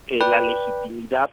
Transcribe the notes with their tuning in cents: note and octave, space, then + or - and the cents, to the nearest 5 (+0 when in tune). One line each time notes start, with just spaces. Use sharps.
B4 -10 D5 +0 G5 +0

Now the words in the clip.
eh, la legitimidad